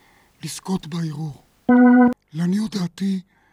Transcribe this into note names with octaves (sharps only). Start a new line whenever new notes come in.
B3